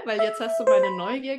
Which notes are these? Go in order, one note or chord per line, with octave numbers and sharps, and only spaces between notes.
E5
C5
B5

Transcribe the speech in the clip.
weil jetzt hast du meine Neugier